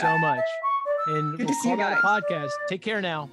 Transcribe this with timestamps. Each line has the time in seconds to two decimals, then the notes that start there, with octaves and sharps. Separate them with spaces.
0.02 A5
0.36 E5
0.62 C#6
0.84 D5
0.97 E6
1.45 A#5
1.93 F6
2.21 D5